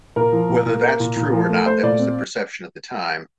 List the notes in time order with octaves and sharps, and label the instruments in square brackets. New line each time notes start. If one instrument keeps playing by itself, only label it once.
[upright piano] A#2 A#4
F3
A#2
A#2
A#3
A#2
A#2
F3
A3
A3 C5
A#2 D5
C4